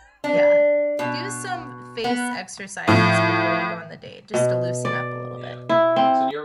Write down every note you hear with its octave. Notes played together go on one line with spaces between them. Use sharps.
D4
B2
B3
A2 F3
B2
D5
E4
C4